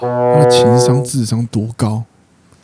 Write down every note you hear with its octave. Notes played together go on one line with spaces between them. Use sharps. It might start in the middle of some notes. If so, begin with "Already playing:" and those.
B2